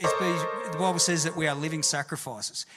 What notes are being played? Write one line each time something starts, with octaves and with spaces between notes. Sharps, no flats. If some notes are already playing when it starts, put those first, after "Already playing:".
A4 A#4 C5 C#5 D#5 D6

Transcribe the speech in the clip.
It's be, the Bible says that we are living sacrifices.